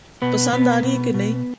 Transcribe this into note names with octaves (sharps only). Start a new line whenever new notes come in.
B2 B3 B4
B2 B3 B4
B2
B2